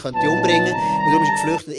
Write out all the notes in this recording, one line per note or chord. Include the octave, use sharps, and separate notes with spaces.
A#2 F#3 B3 D#4 A5
A5
C3 D#3 G3 A#5
A#5
G2 D3 A5